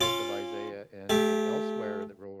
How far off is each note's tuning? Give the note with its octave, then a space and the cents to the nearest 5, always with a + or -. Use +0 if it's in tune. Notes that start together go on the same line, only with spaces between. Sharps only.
C#4 -20 F4 +0 D6 +0
A3 -30 G4 +0 E5 +25